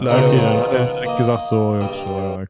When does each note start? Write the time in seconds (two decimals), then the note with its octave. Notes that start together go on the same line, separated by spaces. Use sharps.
0.08 C#3 C4 D#4 A#4
0.37 D#3 F3 B3
1.05 A#3 D#5
1.81 G2 G3